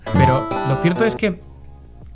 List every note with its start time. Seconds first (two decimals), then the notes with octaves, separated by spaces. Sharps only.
0.06 A2 E4
0.15 D4
0.23 E4
0.51 G3 D4
0.96 B2